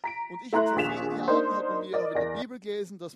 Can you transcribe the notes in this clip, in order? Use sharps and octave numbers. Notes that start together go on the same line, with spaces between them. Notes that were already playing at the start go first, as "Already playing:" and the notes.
A#5 B6 D7
A3 E4 A#5 C6 F#6
A#1 D#2 G#4 B6 E7 F7
A#3 D4 D#4 A#4 C5
A#4 D5 D#5
E2 A#4 D5 A#6